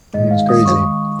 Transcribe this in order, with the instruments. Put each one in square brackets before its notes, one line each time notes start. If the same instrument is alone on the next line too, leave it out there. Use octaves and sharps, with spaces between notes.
[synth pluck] G#2 D#3 G#3 [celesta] D#5
[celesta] F5
D#6
C#6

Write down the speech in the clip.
was crazy.